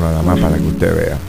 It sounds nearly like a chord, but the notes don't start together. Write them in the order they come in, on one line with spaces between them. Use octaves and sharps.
F3 C#4 G#3 E3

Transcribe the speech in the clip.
nada más para que usted vea.